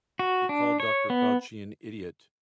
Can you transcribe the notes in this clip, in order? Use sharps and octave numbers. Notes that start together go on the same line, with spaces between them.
F#4
D4
C#5
B3